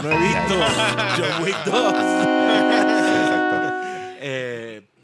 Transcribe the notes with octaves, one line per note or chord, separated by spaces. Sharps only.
D2 A3 A#5 D#7
B2 D4 D#4 B4 F7
C4 D#4 F#4 D#5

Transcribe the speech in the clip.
no he visto John Wick 2. Sí, exacto. Eh,